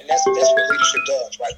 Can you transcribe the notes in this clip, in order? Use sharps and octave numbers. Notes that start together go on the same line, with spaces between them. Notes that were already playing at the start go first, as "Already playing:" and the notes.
G5
G4
E5
G#6
F6
E6
D#7